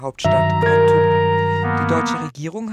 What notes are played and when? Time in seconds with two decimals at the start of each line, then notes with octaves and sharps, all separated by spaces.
0.24 G2 D#3 F#3 E5 A#5
0.62 A#4 G#6
1.63 A#3 B3